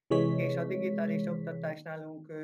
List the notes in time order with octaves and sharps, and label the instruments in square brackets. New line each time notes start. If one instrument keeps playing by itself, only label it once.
[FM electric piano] C3 E3 G#3 C#5 B6